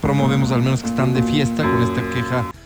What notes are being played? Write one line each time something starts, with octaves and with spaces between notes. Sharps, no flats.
G#2
A#2
A#2
B2
A#2
F#2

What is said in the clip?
promovemos al menos que están de fiesta con esta queja